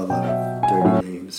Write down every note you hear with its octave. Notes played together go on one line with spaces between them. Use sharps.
B2 F#3 G5
E5
G#5
A2 F#3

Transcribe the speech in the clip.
lot of dirty names